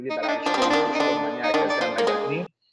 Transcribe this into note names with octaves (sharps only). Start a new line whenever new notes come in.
D#4
D#4
D4
F3 D4
G3
F3 C4
D#3 D4
D#4
D3 D4
D#4
D#3 D4
D5
F3 C5
A#3
A#4
G#3 G#4